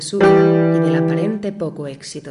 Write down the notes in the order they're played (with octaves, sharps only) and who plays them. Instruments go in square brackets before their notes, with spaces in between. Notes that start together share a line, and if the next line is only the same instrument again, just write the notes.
[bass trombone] E3 [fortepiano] G3 G4